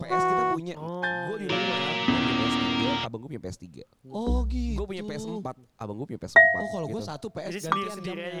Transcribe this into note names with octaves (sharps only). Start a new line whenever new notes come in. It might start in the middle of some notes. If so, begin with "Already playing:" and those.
F#4
G#5 G6 A6
F#3 A#3 A#4 D5
D#1 B3 C#4 E4
B1
E5 F5
D6